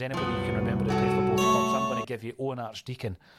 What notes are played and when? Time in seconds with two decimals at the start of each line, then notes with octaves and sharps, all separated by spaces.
0.14 C2 F#2 F3 B3
0.88 F#3 F#4 A4
1.38 A3 C#5